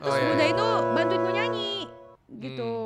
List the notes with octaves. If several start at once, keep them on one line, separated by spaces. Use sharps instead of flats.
A#2 B4 C#5 E5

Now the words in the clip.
Oh, Terus iya, Bunda iya. itu bantuin gue nyanyi. Gitu.